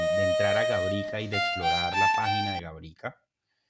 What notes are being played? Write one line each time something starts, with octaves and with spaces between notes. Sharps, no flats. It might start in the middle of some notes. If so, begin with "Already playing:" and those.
Already playing: D#5
F5
G5
A5
G5